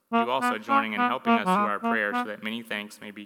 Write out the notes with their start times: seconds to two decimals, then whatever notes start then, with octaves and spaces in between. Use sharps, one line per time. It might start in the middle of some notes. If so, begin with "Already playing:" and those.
0.13 A#3
0.41 B3
0.70 C#4
0.98 B3
1.27 A#3
1.46 F#3
1.56 G#3
1.83 A#3
2.13 B3